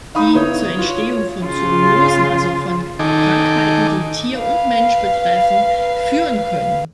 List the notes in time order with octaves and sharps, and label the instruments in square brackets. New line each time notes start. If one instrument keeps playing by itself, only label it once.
[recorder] D#4 [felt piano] F5 B5 D#6
[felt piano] D3 B3 E4 [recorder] C#5
[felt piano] F4 F#4
[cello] C#3 F4
[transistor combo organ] D#3 D#4 A4 G#5 D6
[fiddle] B4 F5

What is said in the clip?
die zur Entstehung von Zoonosen, also von Krankheiten, die Tier und Mensch betreffen, führen können.